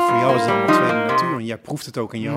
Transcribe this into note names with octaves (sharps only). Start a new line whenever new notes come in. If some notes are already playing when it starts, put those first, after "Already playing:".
Already playing: F4
G2
A#3
G3
F3 D#4
A#3
C3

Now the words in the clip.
Voor jou is het allemaal tweede natuur en jij proeft het ook in je Mhm.